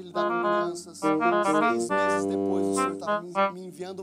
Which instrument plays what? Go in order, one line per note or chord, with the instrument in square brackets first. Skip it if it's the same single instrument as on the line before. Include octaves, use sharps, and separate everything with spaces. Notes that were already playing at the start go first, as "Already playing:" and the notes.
[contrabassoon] F3 [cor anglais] G#3
[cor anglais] A#3
G#3
[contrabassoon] D#3 [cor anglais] G3
[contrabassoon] F3 [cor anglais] A#3
[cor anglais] G#3
[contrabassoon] D#3 [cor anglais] G3
[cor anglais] G#3
A#3
[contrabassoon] A#2
[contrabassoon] G2 [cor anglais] D4
[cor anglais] C4
G#3
G3